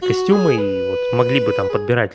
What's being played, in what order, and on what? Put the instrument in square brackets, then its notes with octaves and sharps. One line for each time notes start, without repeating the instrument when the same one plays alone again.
[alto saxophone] F#4
G#4
B4
G#4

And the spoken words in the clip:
костюмы, и вот могли бы там подбирать